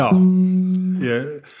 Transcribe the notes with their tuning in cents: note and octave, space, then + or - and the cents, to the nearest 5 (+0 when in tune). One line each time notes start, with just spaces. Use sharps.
F#3 -5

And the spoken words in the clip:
Já, ég,